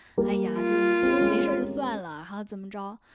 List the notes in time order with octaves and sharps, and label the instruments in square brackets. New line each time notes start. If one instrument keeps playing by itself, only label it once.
[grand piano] G3 A#3
[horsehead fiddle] F4
[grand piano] C4
C#4
G#3 C4